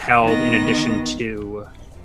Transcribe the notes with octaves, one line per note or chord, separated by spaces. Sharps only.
D#3 B3 D#5 A#6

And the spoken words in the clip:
held in addition to